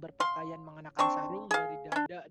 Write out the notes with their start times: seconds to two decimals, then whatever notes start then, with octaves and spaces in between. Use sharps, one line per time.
0.20 F5 C6
0.99 C4 D4 C#6
1.51 G#4 F5
1.92 C#4 D4